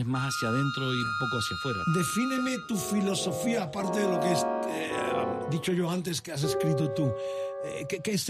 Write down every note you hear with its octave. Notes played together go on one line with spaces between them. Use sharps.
D#6 F6
G#2 A3 F#4
D#3 F3
G#3 A#3 C#4 D#4 F4 F#4
G2 A#2 C4 F#4 A4 B4
G4 C#5